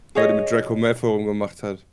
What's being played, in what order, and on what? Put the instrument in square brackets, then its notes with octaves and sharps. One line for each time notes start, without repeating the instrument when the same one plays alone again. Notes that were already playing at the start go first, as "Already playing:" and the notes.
[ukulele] G#4 C#5 D#5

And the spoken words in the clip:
weil der mit Draco Malfoy rumgemacht hat.